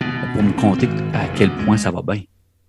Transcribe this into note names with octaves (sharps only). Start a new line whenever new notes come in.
B2
A#1
C4
G#1
F1
D2
G#3